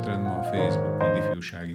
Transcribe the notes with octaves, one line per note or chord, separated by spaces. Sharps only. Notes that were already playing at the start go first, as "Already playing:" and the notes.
Already playing: A#2 F3
F#5
F5
D#5
G#2 D#3 A#4 C#5
C5 D#5